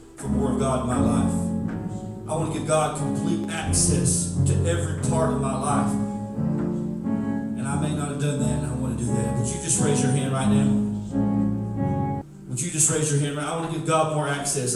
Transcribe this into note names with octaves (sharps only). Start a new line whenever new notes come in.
D2 D3 G#3 B3
F#1 F2 F3 A3 C#4
A1 G#2 F#3
G#1 F#2 D3
G#2 G#3 C#4
F#1 F2 D3 F3
G#1 F#2 C#3
C#2 C#3 G#3 B3
A1 G#2 G#3 C#4
F2 D3 F3 A3
G#2 F#3 A3 C#4
F2 D3 F#3
D2 D3 F#3 A3
C#2 C#3 G#3 C#4
G#2 F#3 B3
G#1 G#2 G#3
A1 A2 F3 G#3 C#4
G#1 F#2 C#3 F#3 C#4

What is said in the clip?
for more of God in my life," I want to give God complete access to every part of my life. And I may not have done that, and I want to do that. Would you just raise your hand right now? Would you just raise your hand I want to give God more access.